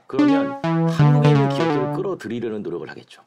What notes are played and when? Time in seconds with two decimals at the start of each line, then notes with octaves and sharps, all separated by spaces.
0.19 D4
0.28 C#4
0.64 E3
0.99 D3
1.24 D3
1.35 C#3
1.60 E3
1.70 D3